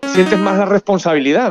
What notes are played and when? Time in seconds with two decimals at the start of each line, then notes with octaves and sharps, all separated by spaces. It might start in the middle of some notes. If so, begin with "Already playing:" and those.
0.03 C#4
0.15 F#3
0.26 D#4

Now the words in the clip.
sientes más la responsabilidad,